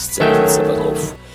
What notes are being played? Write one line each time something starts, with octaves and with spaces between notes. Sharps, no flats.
D#3 F#3 A3 C#4 E5 G5